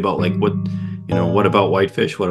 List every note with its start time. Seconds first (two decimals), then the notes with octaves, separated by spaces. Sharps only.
0.18 G#2 D#3 F#3 G3
1.12 A2 B4 D5 G#5